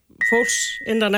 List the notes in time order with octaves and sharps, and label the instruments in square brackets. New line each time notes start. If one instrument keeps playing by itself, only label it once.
[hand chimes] A#6 B6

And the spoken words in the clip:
fólks innan